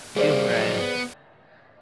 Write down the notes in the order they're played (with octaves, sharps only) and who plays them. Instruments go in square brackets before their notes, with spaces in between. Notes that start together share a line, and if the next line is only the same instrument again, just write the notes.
[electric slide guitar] G3 A#3 [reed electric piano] G#4 C5 D5
[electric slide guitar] F3 F#3 D#4
B3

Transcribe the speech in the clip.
kiếm không ra.